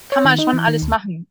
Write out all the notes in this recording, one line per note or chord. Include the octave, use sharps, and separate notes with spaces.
C#5
D#3
D#4
E3
D#3
D2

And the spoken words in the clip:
Kann man schon alles machen.